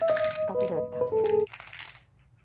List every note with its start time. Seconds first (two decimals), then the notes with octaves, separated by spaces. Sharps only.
0.02 E5
0.10 D#5
0.55 B4
1.01 B4
1.12 A4
1.24 G#4